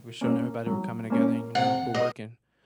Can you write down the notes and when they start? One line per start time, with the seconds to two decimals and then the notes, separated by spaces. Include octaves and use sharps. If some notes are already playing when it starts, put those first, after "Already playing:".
0.21 A#3 C#4
0.66 F#3
1.10 A#3 C#4
1.55 C3 F#5
1.95 D#5